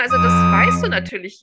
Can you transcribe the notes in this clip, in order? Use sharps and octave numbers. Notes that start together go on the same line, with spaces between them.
F2 D#6